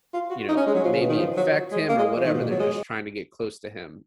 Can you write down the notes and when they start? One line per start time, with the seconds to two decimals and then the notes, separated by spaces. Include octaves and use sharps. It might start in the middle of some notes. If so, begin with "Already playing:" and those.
0.13 F4
0.30 F#4
0.48 D#4
0.57 C#4
0.66 G#3
0.75 F#3
0.84 F3
0.92 C#3
1.01 B2
1.09 D#3
1.19 F3
1.37 F#3
1.72 G#3
1.89 A#3
1.98 G#3
2.16 F3
2.25 D#3
2.34 B2
2.43 A#2
2.51 F#3
2.60 G#3